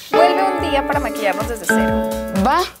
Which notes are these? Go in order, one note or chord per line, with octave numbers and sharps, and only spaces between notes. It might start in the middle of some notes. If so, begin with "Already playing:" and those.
C#4 D4 G#4 A4 D5
A3 C#5 G6